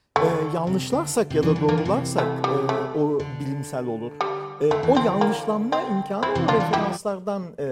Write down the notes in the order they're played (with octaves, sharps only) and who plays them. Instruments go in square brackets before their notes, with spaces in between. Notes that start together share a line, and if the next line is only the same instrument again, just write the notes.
[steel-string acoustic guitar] D3 [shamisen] A3
[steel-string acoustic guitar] C3
D3
C3
E3 G3
D3
[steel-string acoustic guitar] E3 [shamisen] A#3
[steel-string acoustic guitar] D3
C3 E3
[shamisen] A3
G3
A3
[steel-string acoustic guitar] D3
[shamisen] G3
[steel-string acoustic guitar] D3 [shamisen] A3
[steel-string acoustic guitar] E3
[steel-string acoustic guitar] D3 [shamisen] C4
[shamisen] A#3
C4
[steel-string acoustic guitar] D3 [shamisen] C4 E4
[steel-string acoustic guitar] C3 E3
[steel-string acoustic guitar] D3 F3 [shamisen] D4 F4
[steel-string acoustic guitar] E3 G3
[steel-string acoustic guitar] D3 F3 [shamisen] E4 G4